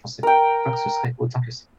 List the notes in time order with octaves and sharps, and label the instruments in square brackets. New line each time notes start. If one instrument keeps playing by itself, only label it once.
[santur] A#4 G5